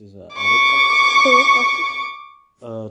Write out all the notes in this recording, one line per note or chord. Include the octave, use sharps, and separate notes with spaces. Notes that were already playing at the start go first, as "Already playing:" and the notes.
C#6 D6